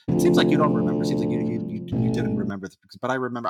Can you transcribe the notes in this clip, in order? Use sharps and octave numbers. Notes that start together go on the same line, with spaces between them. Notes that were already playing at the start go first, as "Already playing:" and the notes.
D2 C3 F3
A1 B2 A3